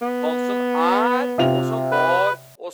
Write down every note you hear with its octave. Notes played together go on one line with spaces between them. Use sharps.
B3
C3 F4 F7
B4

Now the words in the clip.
han som er, og som var, og